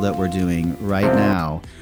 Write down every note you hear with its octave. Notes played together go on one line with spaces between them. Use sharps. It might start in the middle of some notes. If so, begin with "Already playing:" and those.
Already playing: F4
C2 C3 F3 C4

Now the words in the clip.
that we're doing right now.